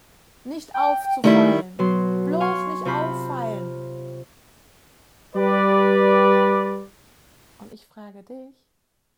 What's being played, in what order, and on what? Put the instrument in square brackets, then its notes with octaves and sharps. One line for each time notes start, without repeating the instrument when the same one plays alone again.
[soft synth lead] G5
[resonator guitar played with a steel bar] D#3 G3 E4 [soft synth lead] A3
[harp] B2 F#3 C6
F5 G#5 C6 C#6
C3 F4 C5 B5
[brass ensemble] G3 B4 D5